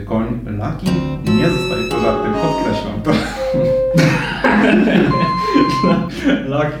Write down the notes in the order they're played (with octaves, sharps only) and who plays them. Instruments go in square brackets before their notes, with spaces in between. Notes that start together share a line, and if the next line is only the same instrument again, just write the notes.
[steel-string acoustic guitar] D2 C4
[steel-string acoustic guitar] F3 [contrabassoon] F#3 [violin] E6
[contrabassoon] A#1 [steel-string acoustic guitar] F#4 [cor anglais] G#4
[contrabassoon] F#2 [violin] D#5 A#5
[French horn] C5
[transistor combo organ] C6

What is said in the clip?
Koń Lucky nie zostaje pożarty, podkreślam to. Lucky.